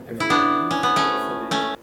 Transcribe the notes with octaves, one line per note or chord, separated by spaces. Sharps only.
E4
B3 D4
C#4
B3
A3 C#4
A3 C#4